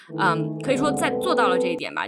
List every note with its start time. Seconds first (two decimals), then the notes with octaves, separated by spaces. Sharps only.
0.10 D#3 E3 A3
0.64 D2 G2 B2 D3 G#3 C4
1.10 B3 C4 G4 A4 B4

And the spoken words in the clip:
嗯，可以说在做到了这一点吧。